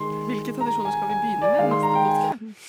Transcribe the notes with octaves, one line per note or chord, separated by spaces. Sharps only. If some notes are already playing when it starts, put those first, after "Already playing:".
Already playing: D#3 G#3 C6
A#5
G#5
G#5
D5
D#3 G#3 F5
C6
A#5
G5
G#5